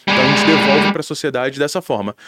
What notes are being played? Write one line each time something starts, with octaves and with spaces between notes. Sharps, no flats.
G3 G#3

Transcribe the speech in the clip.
Então a gente devolve para a sociedade dessa forma.